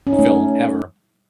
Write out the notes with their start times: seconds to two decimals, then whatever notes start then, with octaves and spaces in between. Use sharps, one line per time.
0.07 C#4
0.13 D#4
0.19 A3